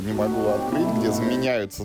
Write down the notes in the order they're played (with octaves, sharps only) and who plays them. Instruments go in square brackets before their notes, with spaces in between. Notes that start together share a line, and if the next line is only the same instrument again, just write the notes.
[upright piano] A3 [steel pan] F#4
[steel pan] F#4
[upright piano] D#4
[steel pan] F#4
[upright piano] C4 [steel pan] G4
[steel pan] G4
[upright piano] B2
[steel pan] E4
[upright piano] A3 [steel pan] E4
[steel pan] F#4
[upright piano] D#4
[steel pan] E4
[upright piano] C4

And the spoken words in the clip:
не могу открыть, где заменяются